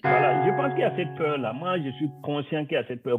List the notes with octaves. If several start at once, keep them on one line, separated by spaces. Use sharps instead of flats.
C#3 F#4 G#4 F5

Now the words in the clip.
Voilà, je pense qu'il y a cette peur-là. Moi, je suis conscient qu'il y a cette peur.